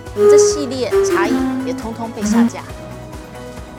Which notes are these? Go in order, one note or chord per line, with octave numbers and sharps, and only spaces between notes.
G#4
G4
F4
D4
C4
G#3
A#3